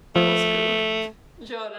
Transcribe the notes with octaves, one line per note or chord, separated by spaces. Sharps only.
F3 A3